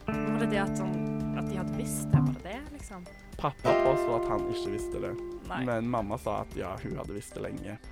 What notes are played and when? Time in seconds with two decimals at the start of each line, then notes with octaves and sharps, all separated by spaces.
0.08 D3 A3
2.14 D3 B3 C#4
3.64 F4 G4 C5 D#5 E5 F#5